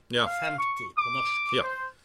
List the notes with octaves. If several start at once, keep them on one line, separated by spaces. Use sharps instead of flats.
F5
C#6
D6
C5